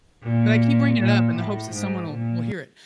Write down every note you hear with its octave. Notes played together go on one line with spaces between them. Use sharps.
A#2
A#2
A2
G#2
A#2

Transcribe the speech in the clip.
But I keep bringing it up in the hopes that someone will, will hear it.